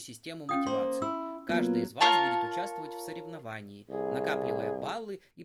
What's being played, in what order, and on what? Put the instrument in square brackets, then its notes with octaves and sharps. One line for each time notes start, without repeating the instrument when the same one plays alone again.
[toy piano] C#4 G5 D#6 [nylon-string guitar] F4
[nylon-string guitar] A#3 C5 [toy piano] C6
[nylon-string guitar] E4 [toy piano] E6
[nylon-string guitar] F#3 [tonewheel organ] A#3 B3 F4
[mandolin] F4 A#4 C#5 A5
[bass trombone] C2 [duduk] G#4